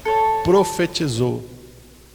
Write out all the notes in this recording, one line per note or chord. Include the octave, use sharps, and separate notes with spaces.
A4 C#5